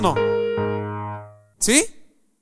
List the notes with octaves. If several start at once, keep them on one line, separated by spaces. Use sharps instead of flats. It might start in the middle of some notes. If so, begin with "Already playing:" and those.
Already playing: G#2
G#3 A#4
G#2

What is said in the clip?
no? ¿Sí?